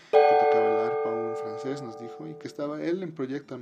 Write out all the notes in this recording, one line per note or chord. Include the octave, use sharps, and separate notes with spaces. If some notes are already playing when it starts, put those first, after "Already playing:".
A4 D5 F#5 G5